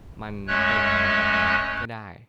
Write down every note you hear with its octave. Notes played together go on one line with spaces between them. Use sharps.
F#2 G#3 A3 C#4 C#5 F#6